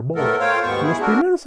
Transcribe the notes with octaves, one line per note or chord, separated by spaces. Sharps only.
A2 A3 B3 A4 A#4
F4 C5 C#5 F5 G5
D#2 G#2 B2 B3 C5 C#6
E4 G#4
C4 D4 F#4 A#4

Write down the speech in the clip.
Bowles. Los primeros